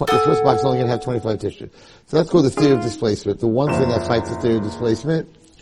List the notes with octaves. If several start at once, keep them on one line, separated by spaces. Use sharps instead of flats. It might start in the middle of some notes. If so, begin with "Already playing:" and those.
A4 F#5 G#5 D#6
D4 D#4 F4 G#4
F#1 E2 F3 E7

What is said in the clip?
The first box is only going to have 25 tissues. So that's called the theory of displacement. The one thing that fights the theory of displacement,